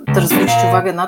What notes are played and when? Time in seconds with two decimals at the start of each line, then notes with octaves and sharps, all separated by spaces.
0.08 C#2
0.31 F#3 G3 B3 C4 D4 F4
0.47 A#2 F5